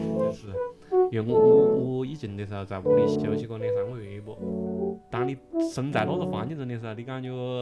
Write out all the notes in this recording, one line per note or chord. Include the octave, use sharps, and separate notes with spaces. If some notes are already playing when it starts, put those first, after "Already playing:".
Already playing: F#2 E3 A3
C5
B4
F#4
E2 B2 F#3 A3 A4
F#2 D3 A3 B4
B4
F#2 F#3 A3 B4
G4
F#4
E4
F#2 D3 F#3 E4